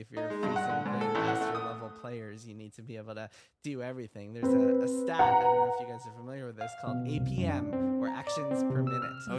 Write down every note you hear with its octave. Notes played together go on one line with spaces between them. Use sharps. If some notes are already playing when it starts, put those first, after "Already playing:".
D#4
G#3
G2
F#5
D3
G#2
A4
A1
F#5
A3
D#6
C4 B4
B4 F#5 A#5
F5
B2
C2
F#2
D4
C4
A#5
D5
C4
C3
E6
F6